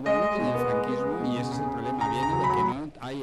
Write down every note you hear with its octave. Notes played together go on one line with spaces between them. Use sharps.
G#3 D#5
G#3
B2
B3
G#3
B3
G#3
B2
C#3
C#3
C#3
C#3
C#3 A#5
C#3
A#5
F#3
B5
F#3